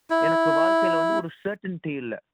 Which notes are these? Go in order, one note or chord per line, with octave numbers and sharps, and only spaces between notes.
E4